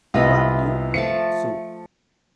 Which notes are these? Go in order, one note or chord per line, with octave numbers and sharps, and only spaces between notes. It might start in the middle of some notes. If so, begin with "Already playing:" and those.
C2 C3 B3 F4 D#5 B5
F3 A3 A5 C#7